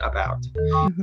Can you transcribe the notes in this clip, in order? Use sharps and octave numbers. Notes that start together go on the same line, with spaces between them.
B1
C#2
B2
E2 D#3 A4
G5 C#6 D#6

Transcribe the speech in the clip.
about. Mm-hmm.